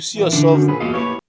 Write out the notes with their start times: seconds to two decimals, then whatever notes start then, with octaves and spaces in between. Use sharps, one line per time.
0.15 A#2 E3
0.33 D3 D4
0.52 F#2
0.68 A#2 C4 G#4 B4
0.80 E2 A#3 F4 F#4 D#5 F5
0.94 A#3 E4 G4 B4 C#5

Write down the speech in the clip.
see yourself